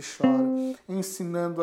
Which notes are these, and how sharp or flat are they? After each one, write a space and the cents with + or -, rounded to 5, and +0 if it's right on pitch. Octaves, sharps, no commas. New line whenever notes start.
C4 -10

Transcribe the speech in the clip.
choram, ensinando